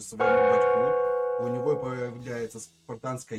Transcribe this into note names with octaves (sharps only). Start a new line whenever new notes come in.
B4 C5 F#5 G#5 C#6 F6